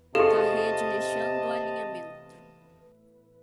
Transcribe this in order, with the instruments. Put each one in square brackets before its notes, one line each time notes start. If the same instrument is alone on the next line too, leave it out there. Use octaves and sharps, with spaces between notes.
[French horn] C3 [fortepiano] F4 G#4 C#6 [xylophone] A4 [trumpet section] D#5 A5